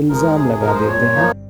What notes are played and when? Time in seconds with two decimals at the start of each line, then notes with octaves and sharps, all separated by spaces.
0.09 F3 G#3 A#4
0.35 C3 G#4
0.49 G#4
0.61 F3 G#3 A#4
0.75 C5
0.88 A#2 C#5
1.15 F3 A#3 D#4